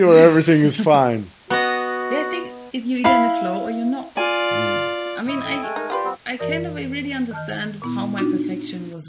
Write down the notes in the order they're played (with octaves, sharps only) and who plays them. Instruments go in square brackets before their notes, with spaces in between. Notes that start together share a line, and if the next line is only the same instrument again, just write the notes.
[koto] B3 D#5 [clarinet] F#4
[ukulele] E4 F5 B5
[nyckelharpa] F4 D5 [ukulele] G#5
[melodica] E4 D#5 [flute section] C#6
[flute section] A4 G5
[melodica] G#3 A3 G#5
[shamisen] D#4 [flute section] A#4
[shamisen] A#3 F4 B4 [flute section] G4 D5 C6
[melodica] G3 B3 C4
[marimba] F#2 E3 A#4 D5 D#6
D#3 D#5 A5 F6 G6
A#2 B3 E4
D4 D#4 F4 F#4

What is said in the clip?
or everything is fine. Yeah, I think if you're either in a flow or you're not. Hmm. I mean, I I kind of I really understand how my perfection was